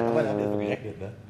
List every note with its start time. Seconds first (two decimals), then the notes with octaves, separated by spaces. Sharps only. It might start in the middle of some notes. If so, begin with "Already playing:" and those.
Already playing: A#2
0.26 G#2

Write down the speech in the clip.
Aber da habt ihr erstmal gerechnet, ne?